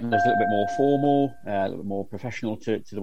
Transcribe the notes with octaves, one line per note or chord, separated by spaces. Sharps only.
F5 G6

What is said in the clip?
them a little bit more formal, uh, a little bit more professional to, to the